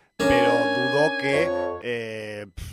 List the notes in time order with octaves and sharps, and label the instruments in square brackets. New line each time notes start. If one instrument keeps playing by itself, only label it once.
[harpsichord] C#4 D4 A#4 [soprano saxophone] G#5
[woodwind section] F2 [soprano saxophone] C#5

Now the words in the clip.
pero dudo que eh,